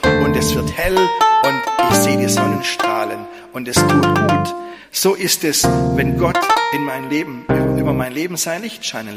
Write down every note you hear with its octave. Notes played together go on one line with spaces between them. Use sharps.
F1 D#2 D3 A3 C5
A#4
A4
A#4
A4
F4
A2 G3 D4 G4
F4
G4
F4
G2 D3 F3 F4
G4
F4
G4
F4
D2 C3 F3 A#3
F4
G4
A4
A#4
C2 C3 D#3